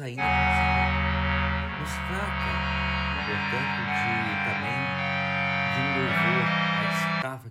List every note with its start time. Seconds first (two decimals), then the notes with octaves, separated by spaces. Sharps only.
0.17 D#2 C#3 F#3 F#5 G#5
1.65 D2 C#3 F#3
2.38 G#5 A#5
3.12 F#2 D3 G3
3.86 F#5 G#5
4.23 F5 G5
4.60 F#2 C#3 F#3 F#5 G#5
4.97 F5 G5
6.07 G#2 E3 G3 E5 F#5
6.45 D#5 F5
6.81 D5 E5